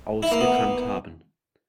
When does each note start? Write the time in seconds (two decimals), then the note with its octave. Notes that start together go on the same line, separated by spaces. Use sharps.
0.23 E4
0.32 A#3
0.41 B3